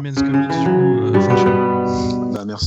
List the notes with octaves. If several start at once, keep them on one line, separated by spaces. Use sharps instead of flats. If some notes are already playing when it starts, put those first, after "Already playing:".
C#3
C#3
E3
F#3
G2 G3
B2 B3
B2 B3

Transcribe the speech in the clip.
Women's Comics du coup euh, fonctionne. bah merci.